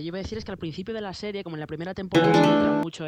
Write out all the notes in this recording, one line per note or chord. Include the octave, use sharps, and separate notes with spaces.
E3
G#3
D4
A3